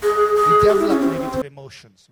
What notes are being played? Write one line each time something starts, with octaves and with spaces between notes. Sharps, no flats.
G#4
G#4
G#4
G4
E4
C#4
C4